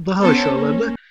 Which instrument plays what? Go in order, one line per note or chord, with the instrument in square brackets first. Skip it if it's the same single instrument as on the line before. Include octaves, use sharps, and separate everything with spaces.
[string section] B3 A4 C5 [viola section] C#4
[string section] A#3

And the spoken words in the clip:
Daha aşağılarda